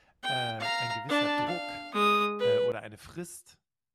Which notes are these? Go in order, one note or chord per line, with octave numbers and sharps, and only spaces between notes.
G5
F5 A#5
D4 A5
F5
G#3 D#6
B4